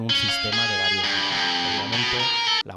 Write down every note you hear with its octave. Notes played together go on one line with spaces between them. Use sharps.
C#4
F5
G#4
G2
F2
B2
A#4
A4